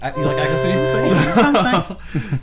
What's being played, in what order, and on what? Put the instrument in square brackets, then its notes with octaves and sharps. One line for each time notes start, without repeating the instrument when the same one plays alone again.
[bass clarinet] C3 [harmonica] C5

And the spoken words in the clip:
A- you like Agassi? Sometimes.